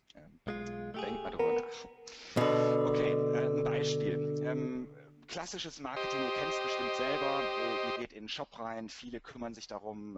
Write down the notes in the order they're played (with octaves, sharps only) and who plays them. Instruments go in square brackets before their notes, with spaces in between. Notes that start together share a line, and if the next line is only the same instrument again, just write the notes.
[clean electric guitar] B1 G#3 F4
A3 G4 G#4
[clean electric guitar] B3 [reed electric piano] A#4
[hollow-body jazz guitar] B2 D3
[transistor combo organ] G4 C5 D#5